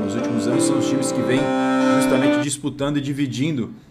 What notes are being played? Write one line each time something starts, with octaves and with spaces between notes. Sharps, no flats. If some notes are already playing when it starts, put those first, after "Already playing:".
Already playing: G2 D3 A3
C4
D4
A2 E3 G3 C4
C3 G3 C4
D4
C4
B2 B3 D4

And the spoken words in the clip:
Nos últimos anos são os times que vêm justamente disputando e dividindo